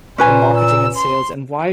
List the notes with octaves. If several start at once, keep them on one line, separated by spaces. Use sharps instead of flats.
A#2 C#4 B4 C5 G#5
E6
C6